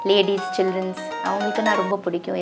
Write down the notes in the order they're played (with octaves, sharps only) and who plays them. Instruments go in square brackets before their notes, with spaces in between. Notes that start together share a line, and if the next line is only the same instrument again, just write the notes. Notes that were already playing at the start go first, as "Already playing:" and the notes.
Already playing: [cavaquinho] A#5
G#4
G#4
C#5 F#5
C#5
D#4
D#5
D#4 D#5
A#4 A#5
D#4 G#5
D#5 F#5
D#4 G#5
A#5
A#4 C#6